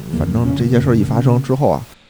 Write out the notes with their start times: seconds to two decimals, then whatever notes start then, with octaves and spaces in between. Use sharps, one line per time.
0.13 F1 F2 C#3 A#3
0.45 F1 F2 C#3 C#4
0.60 A#3
0.76 F1 F2 C#3 A#3
1.08 C#3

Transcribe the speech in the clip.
反正这些事儿一发生之后啊，